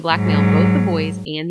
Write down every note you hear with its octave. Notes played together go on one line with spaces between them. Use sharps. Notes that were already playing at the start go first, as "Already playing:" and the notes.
G#2 F#3